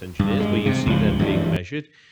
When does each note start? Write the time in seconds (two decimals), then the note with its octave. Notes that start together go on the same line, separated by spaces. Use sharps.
0.19 G2
0.40 G#3
0.66 C3
0.86 C#2 F3
1.19 G2 E3 F#3 G3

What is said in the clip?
engineers, where you see them being measured,